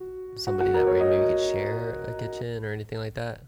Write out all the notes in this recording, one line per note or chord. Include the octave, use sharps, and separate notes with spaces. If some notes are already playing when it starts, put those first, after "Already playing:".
Already playing: F#4
F#4
F#4
A#4
C#5
D#5